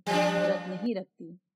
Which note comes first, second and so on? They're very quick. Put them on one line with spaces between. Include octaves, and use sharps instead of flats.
G3 F3 D4